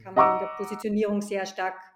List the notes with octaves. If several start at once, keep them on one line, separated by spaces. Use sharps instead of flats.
D#5 F#5 A#5 C#6 D6 E6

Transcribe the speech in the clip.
kann man in der Positionierung sehr stark